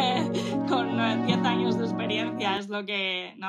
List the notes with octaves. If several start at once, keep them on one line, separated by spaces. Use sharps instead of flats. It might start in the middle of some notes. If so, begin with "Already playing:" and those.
Already playing: A#2 F#3 G#4 A#4 C#5
A#2
C#4 D#4
F#4
A#2 F#4
F#4
F#3 F#4
A#2
D#4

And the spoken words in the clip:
con 10 años de experiencia es lo que, ¿no?